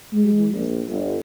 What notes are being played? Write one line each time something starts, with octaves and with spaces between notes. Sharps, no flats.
G#3
A#1
G1